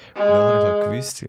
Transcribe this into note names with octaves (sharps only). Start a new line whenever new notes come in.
G#3